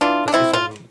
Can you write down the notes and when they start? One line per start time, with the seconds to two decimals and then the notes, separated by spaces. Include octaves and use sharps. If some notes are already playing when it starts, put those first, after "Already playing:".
0.01 E3 D4 F4
0.28 D4
0.33 A3 C4 E4
0.53 F4